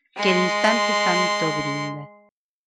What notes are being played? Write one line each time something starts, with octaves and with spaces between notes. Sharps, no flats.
G#3 C6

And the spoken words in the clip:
que el instante santo brinda?